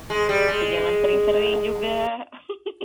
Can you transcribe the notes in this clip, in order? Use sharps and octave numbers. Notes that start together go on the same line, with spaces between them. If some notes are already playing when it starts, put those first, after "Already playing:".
G#3
G3
G#3